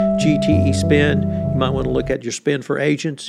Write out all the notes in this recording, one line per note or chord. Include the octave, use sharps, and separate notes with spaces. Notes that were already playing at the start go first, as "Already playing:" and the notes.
Already playing: G3 E5
C#3
F#2
E3
G3
C#3
G1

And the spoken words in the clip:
GTE spend. You might want to look at your spend for agents.